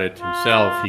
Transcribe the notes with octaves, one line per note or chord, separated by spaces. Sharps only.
F4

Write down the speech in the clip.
it himself, he